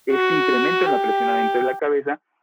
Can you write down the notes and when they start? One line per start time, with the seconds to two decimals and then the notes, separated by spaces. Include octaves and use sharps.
0.12 F#4
0.86 G4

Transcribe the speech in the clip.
Este incremento en la presión adentro de la cabeza